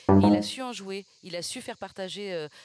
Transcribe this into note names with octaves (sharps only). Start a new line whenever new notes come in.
G2
G#2